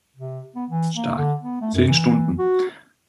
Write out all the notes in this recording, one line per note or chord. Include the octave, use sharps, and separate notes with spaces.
C3
B3
E3
A#3
D3
B3
A3
F#2
E3
F#4